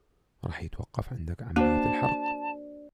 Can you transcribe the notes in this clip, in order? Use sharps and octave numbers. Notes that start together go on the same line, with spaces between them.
A#3 D4 F#4 C5 A5